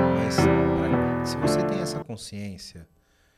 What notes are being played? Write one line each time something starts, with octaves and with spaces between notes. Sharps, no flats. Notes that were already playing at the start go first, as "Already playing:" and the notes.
Already playing: F2 C3 G3 C4
E2 C3 E3 G3
E2 B2 B3
D3 F3 A3 D4